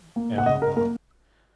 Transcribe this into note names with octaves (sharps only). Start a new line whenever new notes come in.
A#3
F#5
C#3 D#5
A#4
A#3 A#4